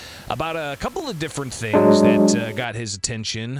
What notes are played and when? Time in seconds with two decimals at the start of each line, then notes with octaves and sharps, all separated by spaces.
1.74 F#3 G#3 D4